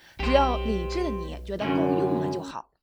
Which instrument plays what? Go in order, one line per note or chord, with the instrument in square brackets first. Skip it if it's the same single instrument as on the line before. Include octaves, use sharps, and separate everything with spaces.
[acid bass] B1 [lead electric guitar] G4 C5
[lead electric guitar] C2 D3 [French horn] F#2 [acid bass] C#4